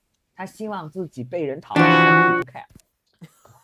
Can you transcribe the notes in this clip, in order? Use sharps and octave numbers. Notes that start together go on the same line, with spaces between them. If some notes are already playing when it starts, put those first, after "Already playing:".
E3 F3 D4 F#4